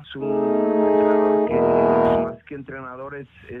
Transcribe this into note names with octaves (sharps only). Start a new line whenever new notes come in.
A3 D#4 G#4
E2 B2 G#3 A#3 A#4 E5